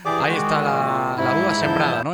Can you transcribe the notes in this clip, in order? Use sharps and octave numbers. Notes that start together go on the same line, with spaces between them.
E3 G4 G#4 D5 D6
D#3 G#3 F#4
A#2
G#2 E4
E2 F3 E4 A5 G6